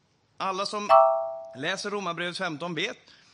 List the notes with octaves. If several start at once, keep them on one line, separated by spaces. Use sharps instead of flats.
E5 G5 A#5 C#6 D6 E6